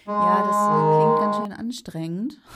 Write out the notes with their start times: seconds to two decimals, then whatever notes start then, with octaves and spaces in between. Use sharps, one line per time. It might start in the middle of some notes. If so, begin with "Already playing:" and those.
0.07 G#3
0.38 G#3
0.69 D#3
1.00 G#3